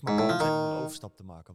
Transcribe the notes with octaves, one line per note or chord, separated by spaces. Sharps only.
G#2
A2
F3
D#3